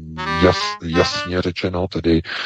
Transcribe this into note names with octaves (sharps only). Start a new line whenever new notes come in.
F#3
G3
G3
G#3
C4
D4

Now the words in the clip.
jas, jasně řečeno, tedy